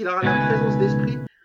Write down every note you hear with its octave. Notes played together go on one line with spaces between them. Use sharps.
C#2 B2 D#3 A3 B4 G#5